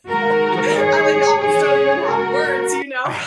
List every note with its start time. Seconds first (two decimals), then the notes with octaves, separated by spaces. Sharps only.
0.09 D#3 G#3 F#4 A#4
0.74 G#4 C#5
1.40 C#3 G#3 G#4 C#5
2.06 F#4 A#4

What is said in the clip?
I like almost don't even have words, you know?